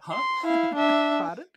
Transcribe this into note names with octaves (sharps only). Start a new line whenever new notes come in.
C6
E4 F5
D4 E5